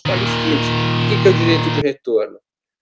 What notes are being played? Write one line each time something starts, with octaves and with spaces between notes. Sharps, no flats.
A#2 D#3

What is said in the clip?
palestinos. O que é o direito de retorno?